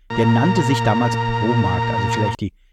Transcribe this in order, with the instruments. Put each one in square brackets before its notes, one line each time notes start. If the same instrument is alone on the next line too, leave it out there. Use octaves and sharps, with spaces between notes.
[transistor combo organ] A#2 A#5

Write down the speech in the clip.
Der nannte sich damals Promarkt. Also vielleicht die